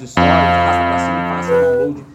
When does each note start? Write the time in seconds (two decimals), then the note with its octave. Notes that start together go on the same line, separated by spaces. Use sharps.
0.17 F2 F5
1.48 B4